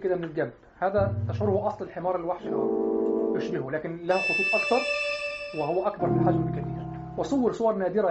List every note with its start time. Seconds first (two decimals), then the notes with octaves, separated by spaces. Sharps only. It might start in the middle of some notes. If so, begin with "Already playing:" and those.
0.97 G2 A#2 G3
2.41 C#3 G3 A3 A#3 E4 G4
4.09 D5 E7
5.99 C2 E3 G#3 F4 F5